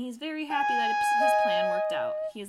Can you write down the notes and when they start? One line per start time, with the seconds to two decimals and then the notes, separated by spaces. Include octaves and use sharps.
0.52 G#5
1.20 D#5